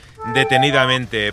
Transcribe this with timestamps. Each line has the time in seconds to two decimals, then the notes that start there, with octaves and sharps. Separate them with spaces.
0.16 A4
0.36 G5
0.53 E5
0.71 C6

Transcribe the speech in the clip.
detenidamente.